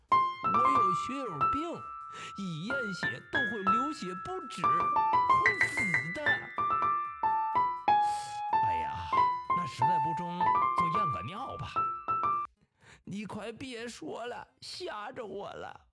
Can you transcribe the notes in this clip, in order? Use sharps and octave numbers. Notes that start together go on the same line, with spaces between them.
C6
E6
D6
C6
D6
E6
F6
A6
G#6
E6
D6
D6
A5
B5
C6
B6
B6
C7
B6
A6
D6
E6
D6
A5
B5
G#5
A5
C6
B5
C6
A5
A5
B5
D6
C6
C6
D6
E6
E6
D6